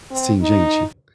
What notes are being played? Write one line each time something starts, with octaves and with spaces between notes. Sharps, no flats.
C4
D#4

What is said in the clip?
Sim, gente,